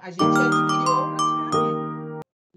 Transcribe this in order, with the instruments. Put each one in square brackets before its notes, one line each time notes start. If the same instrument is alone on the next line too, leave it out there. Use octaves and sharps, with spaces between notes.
[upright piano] D#3 G3 A#3 D#4 G4 [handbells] D6
[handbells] F6
D#6
D6
C6
D6
[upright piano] D#3 A#3 D#4 G4 A#4 [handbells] D#6